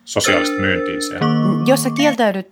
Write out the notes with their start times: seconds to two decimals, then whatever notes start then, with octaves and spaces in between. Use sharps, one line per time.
0.24 D4 A#4 C5 E6 A6
1.21 D#3 A#3 C#6 D6
1.97 F5 C#7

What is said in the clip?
sosiaalista myyntiä siellä. Jos sä kieltäydyt,